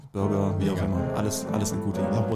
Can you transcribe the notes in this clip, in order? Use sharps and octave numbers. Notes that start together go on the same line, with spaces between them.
F#1 F#2 D#3 A3
E3
D#2 C3 G#3 A3 C4
G1 E3 G3 A3
G2 F#3 G#3 A#3 B3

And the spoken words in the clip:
Burger, wie Mega. auch immer. Alles, alles eine gute Idee. Wo